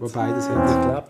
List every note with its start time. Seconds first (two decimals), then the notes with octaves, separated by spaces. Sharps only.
0.20 C#4
0.55 E2 C4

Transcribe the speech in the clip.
Der beides hat. Und ich glaube,